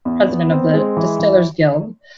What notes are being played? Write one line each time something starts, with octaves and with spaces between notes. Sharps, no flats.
E2
B3
C4
G#3
E3
E3